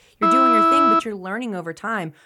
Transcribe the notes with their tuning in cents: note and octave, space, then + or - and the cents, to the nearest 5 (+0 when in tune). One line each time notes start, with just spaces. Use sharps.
E4 -5